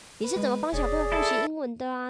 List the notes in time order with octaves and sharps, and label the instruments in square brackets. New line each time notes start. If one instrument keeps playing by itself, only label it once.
[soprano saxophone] B4
[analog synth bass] G#3
[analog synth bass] F1 [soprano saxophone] C#4 [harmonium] G#4 D5
[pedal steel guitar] E4 A4
[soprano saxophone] D5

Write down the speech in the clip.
你是怎么帮小朋友复习英文的啊？